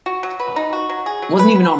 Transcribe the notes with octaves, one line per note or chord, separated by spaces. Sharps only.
F#4
F#3
B4
D#4
F#4
F#3
G#4
F#3
B4
B3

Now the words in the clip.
uh, wasn't even on